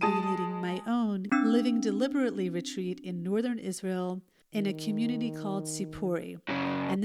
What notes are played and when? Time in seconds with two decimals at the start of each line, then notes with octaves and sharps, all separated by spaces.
0.01 G#3 A5 D#6 D#7
1.32 C4 D4 E6
4.54 D#3
6.49 F#2 C#3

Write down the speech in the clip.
be leading my own Living Deliberately retreat in northern Israel in a community called Sipori. And